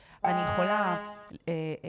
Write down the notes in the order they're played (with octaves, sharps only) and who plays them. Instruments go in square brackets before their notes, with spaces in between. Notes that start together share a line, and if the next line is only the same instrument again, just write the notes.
[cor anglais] G#3 [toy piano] G5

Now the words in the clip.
אני יכולה אה, אה,